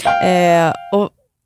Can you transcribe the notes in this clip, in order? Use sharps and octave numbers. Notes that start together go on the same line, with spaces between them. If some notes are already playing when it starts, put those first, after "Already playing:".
F5 G5 F6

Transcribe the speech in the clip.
Eh, och